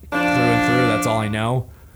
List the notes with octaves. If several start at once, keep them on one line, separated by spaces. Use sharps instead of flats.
F3 D4